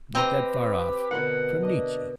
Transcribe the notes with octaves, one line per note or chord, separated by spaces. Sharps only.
C4 G4 B4 D#5 A#5
B2 D3 A#4 F#5
D4 D#5